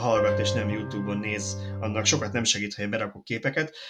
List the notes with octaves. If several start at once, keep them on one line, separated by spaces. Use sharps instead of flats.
G2 C5
C3
G2